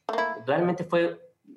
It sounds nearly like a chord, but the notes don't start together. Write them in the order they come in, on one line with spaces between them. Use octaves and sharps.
A3 A#3 E4